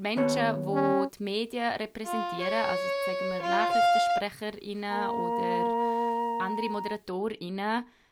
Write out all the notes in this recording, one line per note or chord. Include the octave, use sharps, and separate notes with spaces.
D#2 B3 C#5
C#4
F4
C#5
F4
F5
A#3 A#5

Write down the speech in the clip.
Menschen, die die Medien repräsentieren, also sagen wir NachrichtensprecherInnen oder andere ModeratorInnen,